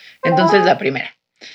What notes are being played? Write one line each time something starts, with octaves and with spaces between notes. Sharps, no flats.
C5
C4
E4
G#4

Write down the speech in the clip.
Entonces, la primera,